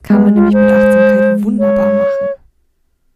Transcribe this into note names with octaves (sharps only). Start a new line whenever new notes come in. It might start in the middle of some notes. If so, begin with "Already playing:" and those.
G#3 B3
F4
C5
C#5